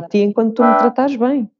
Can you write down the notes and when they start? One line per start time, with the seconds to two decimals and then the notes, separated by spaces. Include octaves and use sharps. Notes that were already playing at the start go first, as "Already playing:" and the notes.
0.59 D4 B4 E5 G5